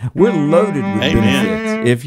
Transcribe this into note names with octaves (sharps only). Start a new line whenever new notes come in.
G3
G3
G3
G3
A3